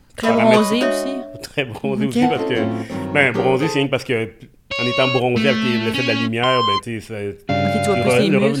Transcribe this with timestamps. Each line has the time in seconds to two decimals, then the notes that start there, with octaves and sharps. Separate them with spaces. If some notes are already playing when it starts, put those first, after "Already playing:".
0.23 G#3 A#4 B4 D#5 E5
0.53 B4 C#5 D#5
0.81 D4 F#4 C#5 D#5 E5
2.22 A#4 B4 F#5 A5
2.35 C4 C#4 D#4 F4 A4
2.55 A2 F#3 C4 C#4 E4 F4
2.90 G2 D#3 F#3 C4
3.34 F#3 D4 G4 G#4 A#4 C5
3.60 G#4 A4 C5 G#5 A5
4.71 C#5
5.36 A3
5.94 C#4
6.44 C6
7.49 G2 C#3 F#4 D5 F5